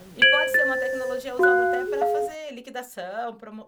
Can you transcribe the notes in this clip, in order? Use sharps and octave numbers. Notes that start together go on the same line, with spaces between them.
C5 G#6 D7 F#7
A6
F#4 F5 F#6
G#4
F5